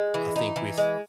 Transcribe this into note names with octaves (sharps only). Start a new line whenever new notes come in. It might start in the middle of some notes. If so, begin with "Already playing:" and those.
Already playing: G#3
E3
D#4
E3
G#3